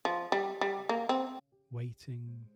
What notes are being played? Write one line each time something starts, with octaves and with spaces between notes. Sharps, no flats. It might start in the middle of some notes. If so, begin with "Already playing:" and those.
F3
G3
G3
A#3
C4